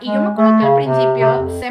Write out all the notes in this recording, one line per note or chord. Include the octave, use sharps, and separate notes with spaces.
G#3
A3
C#3
C3
C3
F2